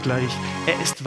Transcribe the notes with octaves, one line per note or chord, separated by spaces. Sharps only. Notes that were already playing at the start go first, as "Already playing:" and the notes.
Already playing: F#2 C#3 G#5 C6
A#5 C#6
C6 D#6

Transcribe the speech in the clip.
gleich. Er ist